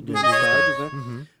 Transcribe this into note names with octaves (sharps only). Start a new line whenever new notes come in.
G#4
D#5
C#5